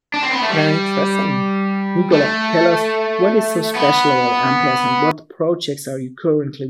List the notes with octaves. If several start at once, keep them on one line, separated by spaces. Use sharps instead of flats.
D4
C4
B3
A3
G3
A3
B3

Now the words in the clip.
Very interesting. Nicola, tell us what is so special about MPS and what projects are you currently